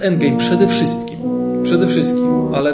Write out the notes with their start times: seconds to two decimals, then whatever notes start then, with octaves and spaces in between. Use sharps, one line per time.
0.15 A#1 A#2 F3 A#3
1.20 B1 B2 F#3 B3
2.25 D#2 D#3 F#3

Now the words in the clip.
Endgame przede wszystkim, przede wszystkim, ale